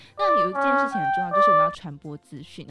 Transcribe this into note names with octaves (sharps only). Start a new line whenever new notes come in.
D5
C#4
G5
D5